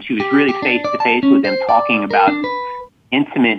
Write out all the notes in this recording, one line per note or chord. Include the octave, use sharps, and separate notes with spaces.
G4
G4
D4
D5
A5
C#4
C5
D5
A#4
D4
B4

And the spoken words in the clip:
she was really face to face with them talking about intimate